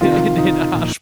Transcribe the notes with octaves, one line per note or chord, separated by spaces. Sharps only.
C3 D#3 F4
D#4
A#2 F3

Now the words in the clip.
da. in den Arsch